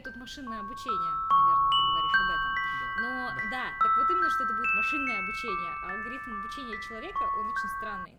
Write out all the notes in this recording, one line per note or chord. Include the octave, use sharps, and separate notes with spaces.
G6
C#6
E6
C#6
F#7
G6
B6
G6
B6
E6
G6
E7
C#7
D6
A6
D6
B6
C#6
G6